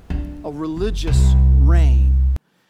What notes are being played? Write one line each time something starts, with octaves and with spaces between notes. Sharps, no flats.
D4
F#1
C2